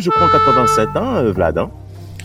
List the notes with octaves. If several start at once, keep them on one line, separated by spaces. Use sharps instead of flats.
A4